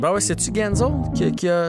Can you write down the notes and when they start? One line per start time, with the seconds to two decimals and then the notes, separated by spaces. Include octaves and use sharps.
0.15 G#2
0.33 A#1
0.72 D#2 A2 C3 D#3
0.86 G#1 D#2
1.12 D#3 A#3 C#4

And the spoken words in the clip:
Ben ouais, c'est-tu Genzel qui, qui a.